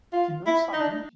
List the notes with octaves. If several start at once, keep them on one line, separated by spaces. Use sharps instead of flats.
F4
E4
D#4
D4